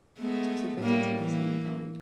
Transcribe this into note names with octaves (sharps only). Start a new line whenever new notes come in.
G#3 A3 B3
A2 G3 A#3
E3 A#3